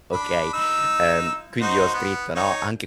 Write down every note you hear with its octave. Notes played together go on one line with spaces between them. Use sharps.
D4 B5
D#4 E6
D#4 F#4 C5
B3
D#4 C#5